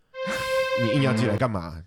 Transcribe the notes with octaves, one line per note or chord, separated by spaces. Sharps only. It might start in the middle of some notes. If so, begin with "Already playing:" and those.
C5
A2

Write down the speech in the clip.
欸，你硬要进来干嘛？